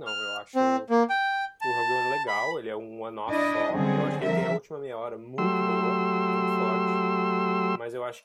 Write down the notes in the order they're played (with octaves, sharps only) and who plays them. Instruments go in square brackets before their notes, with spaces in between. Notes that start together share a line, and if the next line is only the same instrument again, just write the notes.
[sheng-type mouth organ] F6
C4
A#3
G5
A5
B5
[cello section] D4 E4 D5 D#5
D3 F#3 G3 C4 C#4 G#4
D3 F3 A#4 E5
[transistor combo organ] F#3 A3 G4 C6 E6